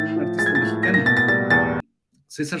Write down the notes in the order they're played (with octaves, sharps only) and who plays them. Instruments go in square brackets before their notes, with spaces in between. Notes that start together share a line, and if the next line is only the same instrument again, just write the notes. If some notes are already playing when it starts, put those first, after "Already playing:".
Already playing: [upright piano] A2 A6
F3
G#3 A6
G#6
A6
A2
A#3 A#6
A#6
B2 A6
A6
G3 A6
E2 A6